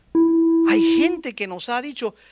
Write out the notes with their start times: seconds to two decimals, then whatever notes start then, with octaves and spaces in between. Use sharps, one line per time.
0.15 E4